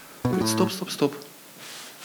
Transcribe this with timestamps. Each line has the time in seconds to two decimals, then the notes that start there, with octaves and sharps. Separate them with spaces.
0.25 B2
0.33 F#3
0.41 A2